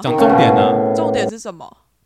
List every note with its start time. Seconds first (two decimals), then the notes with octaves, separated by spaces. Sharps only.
0.07 D#3
0.18 C#3
0.29 B2
0.41 A2